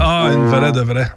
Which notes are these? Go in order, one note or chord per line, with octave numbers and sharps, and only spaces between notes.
A#2 F4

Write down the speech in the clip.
Ah, une vraie de vraie.